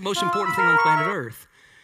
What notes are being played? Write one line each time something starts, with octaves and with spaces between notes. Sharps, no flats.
F4
E6
B5
A#4
C#6
E5